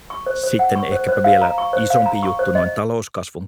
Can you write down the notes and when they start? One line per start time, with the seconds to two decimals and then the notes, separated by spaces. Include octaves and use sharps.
0.10 C#6
0.26 C5
0.43 C5
0.59 F#5
0.75 C#6
0.92 C5
1.08 C5
1.24 F5
1.41 A#5
1.58 C#6
1.73 C5
1.90 F5
2.06 A#5
2.23 C#6
2.39 C5
2.55 D#5